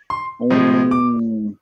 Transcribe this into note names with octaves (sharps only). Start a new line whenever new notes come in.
C6
A2 F3 G#3
D6